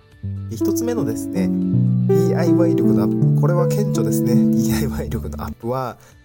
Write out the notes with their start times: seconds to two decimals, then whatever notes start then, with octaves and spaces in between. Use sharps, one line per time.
0.23 G2
0.61 E4
0.97 C#4
1.35 F#3
1.73 B2
2.09 G4
2.47 E4
2.84 A3
3.21 D3
3.58 B4
3.95 E4
4.32 A3
4.70 D2
5.07 D2